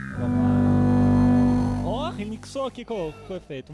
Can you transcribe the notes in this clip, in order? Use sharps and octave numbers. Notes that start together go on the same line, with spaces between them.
G1 B3